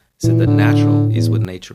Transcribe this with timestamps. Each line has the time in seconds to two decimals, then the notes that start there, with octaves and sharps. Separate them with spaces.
0.24 A#2 E3
0.46 A2 D3
1.15 E2